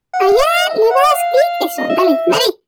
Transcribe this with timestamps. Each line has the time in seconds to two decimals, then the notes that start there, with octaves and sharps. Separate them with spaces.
0.14 F#5
0.26 F5
0.38 E5
0.50 D#5
0.70 E5
0.91 F#5
1.10 F5
1.78 D#5
1.90 E5
2.30 C5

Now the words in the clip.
Allá le das clic, eso, dale, dale,